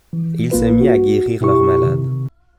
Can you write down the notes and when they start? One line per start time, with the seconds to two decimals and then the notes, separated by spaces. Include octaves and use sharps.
0.13 E3
0.51 A#1 A#3 F4 B4
0.81 F#4
1.41 B2 E4 G4 C#6
1.83 C3 D#3